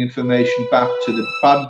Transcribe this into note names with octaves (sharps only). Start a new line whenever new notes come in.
B4
B4
E6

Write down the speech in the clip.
information back to the bad